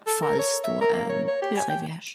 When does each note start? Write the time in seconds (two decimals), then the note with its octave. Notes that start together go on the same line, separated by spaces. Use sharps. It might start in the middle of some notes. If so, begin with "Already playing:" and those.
0.07 A4
0.22 A#4
0.40 C#5
0.64 E5
0.81 A#4
0.94 A#3
1.09 C#5
1.28 C#5
1.42 G4
1.57 G#5
1.70 G5